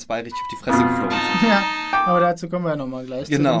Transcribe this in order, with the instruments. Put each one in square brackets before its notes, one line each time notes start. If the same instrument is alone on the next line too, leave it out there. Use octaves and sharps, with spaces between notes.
[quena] B5
[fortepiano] F2 B2 [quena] F4
[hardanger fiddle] D#4 A5
[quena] A#5
[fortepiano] G5 [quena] D6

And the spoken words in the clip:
2 richtig auf die Fresse geflogen sind. Ja, aber dazu kommen wir ja nochmal gleich genau.